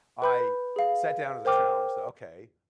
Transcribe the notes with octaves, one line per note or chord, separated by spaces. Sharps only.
B4 B5 G6
G#4 F5
A#4 C5 G5 D6 F6